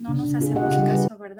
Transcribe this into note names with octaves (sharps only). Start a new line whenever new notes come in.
C#3 D4
C4 F4 G#4 A4
C#3 G4 D#5 F#5
G3 G#4 D#5
B4